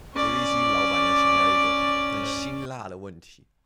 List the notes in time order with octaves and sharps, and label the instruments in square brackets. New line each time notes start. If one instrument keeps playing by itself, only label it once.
[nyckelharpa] C#4 D5